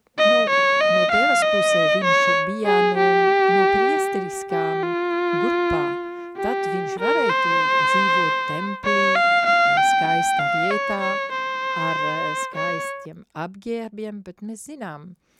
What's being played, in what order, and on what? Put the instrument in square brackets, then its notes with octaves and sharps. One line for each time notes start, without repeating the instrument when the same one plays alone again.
[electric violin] D#5
C#5
D#5
F5
D#5
C#5
G#4
G4
G4
F4
G4
A#4
C5
C#5
F5
F5
G5
G5
F5
C#5
C#5
C5
C#5